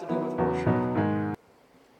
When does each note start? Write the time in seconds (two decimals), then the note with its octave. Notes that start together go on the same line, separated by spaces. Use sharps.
0.08 D#3 F#3 B3 E4
0.38 E2 C#3 F#3 B3 F#4
0.66 B2 F#3 B3 D#4
0.95 G#2 D#3 G#3